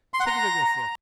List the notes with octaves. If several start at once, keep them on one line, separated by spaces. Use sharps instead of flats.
C6
F#5
A#5